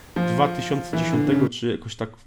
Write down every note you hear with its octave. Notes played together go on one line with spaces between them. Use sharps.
F3
E3
D3
D3
C#3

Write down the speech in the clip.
2010, czy jakoś tak